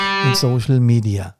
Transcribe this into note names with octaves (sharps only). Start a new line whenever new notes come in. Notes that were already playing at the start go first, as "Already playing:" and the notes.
Already playing: G3